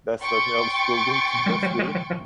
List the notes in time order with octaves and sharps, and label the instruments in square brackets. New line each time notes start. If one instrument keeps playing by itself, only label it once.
[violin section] G5 C6 C#6 A6 C#7 D7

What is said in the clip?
Ders vermeye alışık olduğum için ders